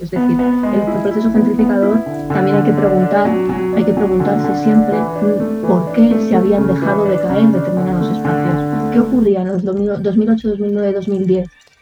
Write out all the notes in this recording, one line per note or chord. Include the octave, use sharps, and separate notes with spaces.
B3
B3
G#3
E4
E4
B3
B3
E4
D3
D3
D3
D4
D4
F#3
F#3
D4
F#3
D3
D3
D4
E3
D4
A3
E3
D4
A3
A3
C#3
E3
D4
C#3
D4
D3
A3
D3
D3
A3
A3